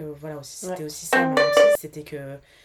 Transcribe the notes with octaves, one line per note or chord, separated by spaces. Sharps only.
C4
D5
D5